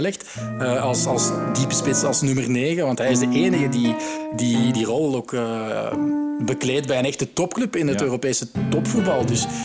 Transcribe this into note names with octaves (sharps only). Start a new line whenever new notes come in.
A#2 A3 D#5
A#2 F4 E5
E3 C4 E4 F4
G3 A3 D4 F4 G#4
G3 C5 D5 D#5
D#3 G3 A3 C#4 D4 B4
B2
C#3
D#4
C3
D4
C3 G#3 A3
F#4 A4 D5
A2 C3
A#3 G5